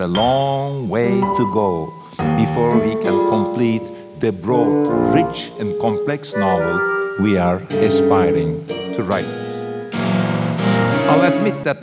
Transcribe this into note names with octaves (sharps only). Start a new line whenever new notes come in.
G7
G3
B5
D#2
A3
G3 F4 G#4 A4
D3 B4
A#1 F4
G#4
G4 B4 D5
A#4
G2 C#3 A3 D#4
F#2 A#4 D5
A#2 G#3 B3
A#2 E3 F#3 A#3 B3
A#2 G3 A#3 C4 A#4 F5
C#3 C#4 D4 E4 C#5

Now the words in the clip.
a long way to go before we can complete the broad, rich, and complex novel we are aspiring to write. I'll admit that